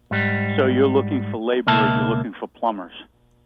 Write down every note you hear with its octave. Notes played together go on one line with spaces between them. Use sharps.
G#2 G3
C#2 B2 A#3 E5 A5